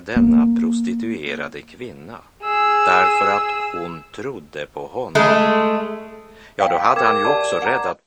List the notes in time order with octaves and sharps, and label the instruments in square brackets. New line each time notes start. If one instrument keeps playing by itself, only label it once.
[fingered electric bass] A#3
[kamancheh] G#4 E6
[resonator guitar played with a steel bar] G#3 A3
[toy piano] F5 G5
[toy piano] A#4 G5 [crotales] D6 G#6
[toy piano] G4 D5 A5
F#5 A#5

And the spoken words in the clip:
denna prostituerade kvinna därför att hon trodde på honom. Ja, då hade han ju också räddat